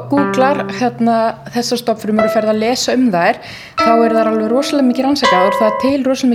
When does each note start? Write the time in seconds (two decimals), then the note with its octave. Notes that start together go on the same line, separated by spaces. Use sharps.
0.17 G3
2.19 E5
3.78 D#4 E5 E6
5.24 C5 C#5 B5 C6